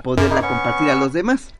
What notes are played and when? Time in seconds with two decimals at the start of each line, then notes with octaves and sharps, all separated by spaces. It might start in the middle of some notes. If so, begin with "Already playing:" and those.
0.18 F#2 A#3 A#4
0.30 A#3 D#4 E4
0.42 B3 C#4 C#6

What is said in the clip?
poderla compartir a los demás.